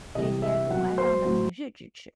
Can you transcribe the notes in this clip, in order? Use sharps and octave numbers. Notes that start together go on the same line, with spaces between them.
C3 E3 G3 D#5
E5
B2 F#3 F#5
C5
A2 F#3